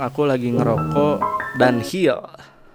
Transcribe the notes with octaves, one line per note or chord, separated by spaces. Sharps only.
D3 C4 G4
D#2 E6
G2
D#5 B5 C6
A6
C#4 F4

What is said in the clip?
aku lagi ngerokok dan heel